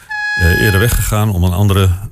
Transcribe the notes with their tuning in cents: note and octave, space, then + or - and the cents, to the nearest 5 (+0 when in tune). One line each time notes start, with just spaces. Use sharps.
G#5 +15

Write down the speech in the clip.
eerder weggegaan om een, andere,